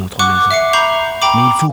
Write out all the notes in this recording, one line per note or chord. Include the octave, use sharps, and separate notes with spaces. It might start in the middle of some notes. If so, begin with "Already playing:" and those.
F#5 C#6 D6 F#6
E5 D6 C7 C#7
A#5 B5 C#6 G6 C7 F7
G5 A#5 B5 D6